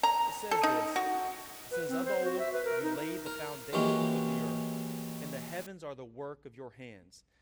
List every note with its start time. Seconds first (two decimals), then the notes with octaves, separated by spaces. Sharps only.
0.03 A#5
0.51 A4
0.63 D#4
0.96 F#4
1.71 B4
1.89 C4
2.05 C5
2.24 F#4
2.39 E5
2.53 B4
2.65 A#4
2.83 D#4
3.26 A#4
3.73 E3 F#3 G#3 A#3 C#4 G4